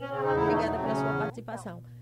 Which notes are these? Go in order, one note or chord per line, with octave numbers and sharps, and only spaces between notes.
C#4
C#3 C4
D#4
E2
E4
A3 D#4
D#4
F#3
C4
C#3 C#4
E2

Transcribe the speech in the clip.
Obrigada pela sua participação.